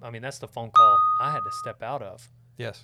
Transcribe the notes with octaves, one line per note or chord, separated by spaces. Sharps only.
D#6